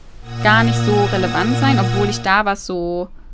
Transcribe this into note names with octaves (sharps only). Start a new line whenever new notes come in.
A#2 F#5 D#6 E6 G#6 A#6